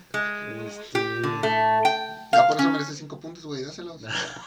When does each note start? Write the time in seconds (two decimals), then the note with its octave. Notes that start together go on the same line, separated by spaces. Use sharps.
0.14 G#3
0.95 G4
1.23 D3
1.43 A3
1.85 G5
2.33 F5
2.59 C#4